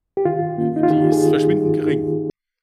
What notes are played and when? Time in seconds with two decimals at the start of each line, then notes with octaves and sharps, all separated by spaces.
0.17 G4
0.25 D#3 F4
0.58 A#3 C#4
0.76 D#4
0.83 F4
0.90 D#3 G4
1.12 G#4